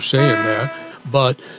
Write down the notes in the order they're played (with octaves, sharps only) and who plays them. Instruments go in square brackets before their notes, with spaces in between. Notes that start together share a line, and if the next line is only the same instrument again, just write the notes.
[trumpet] E4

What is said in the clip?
saying that. But